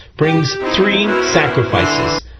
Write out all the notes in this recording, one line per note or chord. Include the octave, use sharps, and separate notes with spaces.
G4
C4 D#4 E4
B3 C#4 E4 F#4 A#4 C5
D3 E3 E4 C6